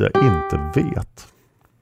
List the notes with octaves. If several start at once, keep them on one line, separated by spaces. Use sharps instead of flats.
G4